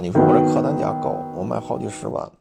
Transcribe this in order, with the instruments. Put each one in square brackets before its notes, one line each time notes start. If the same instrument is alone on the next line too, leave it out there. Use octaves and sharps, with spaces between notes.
[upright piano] D#3 F#3 B3 D#4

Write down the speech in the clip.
你说我这客单价高，我卖好几十万。